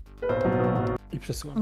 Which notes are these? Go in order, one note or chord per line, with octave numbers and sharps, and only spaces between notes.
B4
B1 C5
B2 F#3
B1 B4
B2 F#3